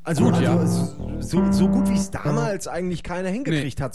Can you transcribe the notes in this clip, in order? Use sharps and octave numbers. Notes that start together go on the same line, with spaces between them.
A2 C3 E3 F3
D#1
E2 G3
D3